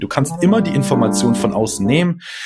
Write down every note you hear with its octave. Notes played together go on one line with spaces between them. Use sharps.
D3
E3
F3
A#2 G3
A3 D4 F4
C#2
C#3 G3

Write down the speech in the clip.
Du kannst immer die Information von außen nehmen,